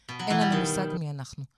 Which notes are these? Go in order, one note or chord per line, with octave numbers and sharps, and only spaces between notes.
B2
F#3
E3
G3
D#3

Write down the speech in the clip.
אין לנו מושג מי אנחנו.